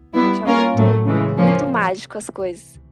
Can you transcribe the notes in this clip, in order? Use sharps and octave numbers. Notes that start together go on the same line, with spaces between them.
G3 B3 E4
A#3 C#4 F4 A#4
A2 F#3 A3
C#3 E3 G#3
F3 A#3 C#4